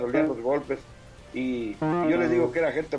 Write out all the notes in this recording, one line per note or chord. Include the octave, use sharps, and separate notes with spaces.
D#3
D#3
F3
D#3
B2